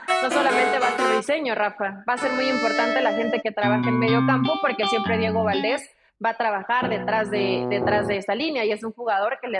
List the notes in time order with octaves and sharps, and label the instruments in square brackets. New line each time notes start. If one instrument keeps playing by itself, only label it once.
[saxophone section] F#4 E5 F#5
F3 B3 C4 D4 E4 F4
G2 G#3 A3 B3 F#5
B2 G#3 A#3 A4 F#5
C4 F#4
[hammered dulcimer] D4 A5 [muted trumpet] A4
[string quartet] E5
[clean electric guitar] B2
B2
C3
G4
G4
F#2
C#4
[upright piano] B1 B3
[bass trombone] B2
[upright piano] E2 A2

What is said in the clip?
no solamente va a ser Briseño, Rafa, va a ser muy importante la gente que trabaja en medio campo porque siempre Diego Valdés va a trabajar detrás de, detrás de esa línea y es un jugador que le